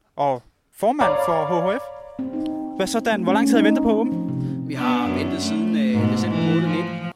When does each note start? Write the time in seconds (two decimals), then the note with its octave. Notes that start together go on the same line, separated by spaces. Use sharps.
1.01 C#5 D5 F5 A#5 B5
2.19 C4
2.33 D#4
2.86 C4
3.12 A3
3.27 C#4
3.54 D#4
3.91 C4
4.12 F3
4.29 C3
4.74 B3 D4
5.08 F#2
5.40 A3
5.92 G#2 B2
6.28 E3
6.66 F3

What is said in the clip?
og formand for HHF. Hvad så Dan? Hvor lang tid har I ventet på åben? Vi har ventet siden øh, december måned 19,